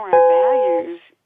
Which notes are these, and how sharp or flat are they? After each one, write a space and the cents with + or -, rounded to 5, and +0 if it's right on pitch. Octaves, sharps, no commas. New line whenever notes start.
C5 -45 G#5 +0